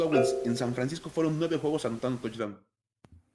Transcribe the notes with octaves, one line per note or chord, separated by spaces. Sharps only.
F#4 G4 A#4 C5 E5 F5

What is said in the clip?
Owens en San Francisco fueron nueve juegos anotando touchdown.